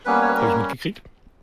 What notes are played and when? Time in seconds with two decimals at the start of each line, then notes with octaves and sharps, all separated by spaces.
0.05 G3 A#3 B3 C#4 B4
0.22 C#5
0.28 B4
0.35 A#3 A#4